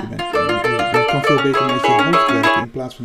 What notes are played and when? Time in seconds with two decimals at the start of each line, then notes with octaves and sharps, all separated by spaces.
0.19 F4
0.33 A4 D5
0.49 F4
0.64 A4 D5
0.79 F4
0.94 A4 D5
1.08 F4
1.24 A4 D5
1.38 C#4
1.53 E4 G#4 C#5
1.69 C#4
1.83 E4 G#4 C#5
1.99 C#4
2.13 E4 G#4 C#5
2.28 C#4
2.43 E4 G#4 C#5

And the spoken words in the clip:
Je, bent, je, je, je kan veel beter met je hoofd werken in plaats van